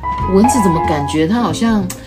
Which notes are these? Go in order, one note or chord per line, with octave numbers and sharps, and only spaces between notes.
B5
G#5
B5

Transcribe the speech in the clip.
蚊子怎么感觉它好像，